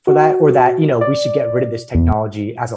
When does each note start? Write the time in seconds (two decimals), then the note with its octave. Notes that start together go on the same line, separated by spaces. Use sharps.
0.07 F#4
1.01 D5
1.95 E2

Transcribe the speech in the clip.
for that, or that you know we should get rid of this technology as a